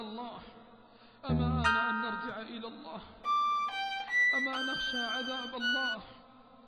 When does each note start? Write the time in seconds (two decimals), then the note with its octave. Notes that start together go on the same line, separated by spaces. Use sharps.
1.29 D#2
1.64 A#5 D#6 F6 G6
3.25 D6
3.71 G5
4.10 B6
4.54 G6
5.61 F#6